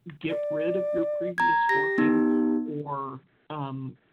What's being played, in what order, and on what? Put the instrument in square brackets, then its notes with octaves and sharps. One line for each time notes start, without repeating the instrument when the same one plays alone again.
[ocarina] D5
[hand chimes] A#5 G#6
[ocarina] G4 [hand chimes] A#6
[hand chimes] B3 D#4